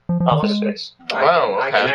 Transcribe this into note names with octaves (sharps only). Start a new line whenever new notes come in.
F3
F3
D#3
G#3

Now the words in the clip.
Office Space. Wow, I can- I can okay.